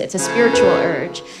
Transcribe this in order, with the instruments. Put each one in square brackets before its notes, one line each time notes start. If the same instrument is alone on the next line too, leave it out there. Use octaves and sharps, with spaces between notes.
[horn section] C#3 F3 A3
[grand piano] B4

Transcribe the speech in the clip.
It's a spiritual urge.